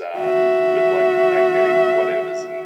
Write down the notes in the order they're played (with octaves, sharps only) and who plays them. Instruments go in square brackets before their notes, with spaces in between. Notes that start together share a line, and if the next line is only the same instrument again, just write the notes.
[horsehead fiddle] F#4 E5